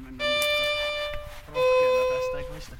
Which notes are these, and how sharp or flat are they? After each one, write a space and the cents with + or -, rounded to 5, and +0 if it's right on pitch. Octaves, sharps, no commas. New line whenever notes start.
D5 +15
C5 -45